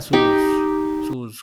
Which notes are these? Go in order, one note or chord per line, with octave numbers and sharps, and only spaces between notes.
D#4 G4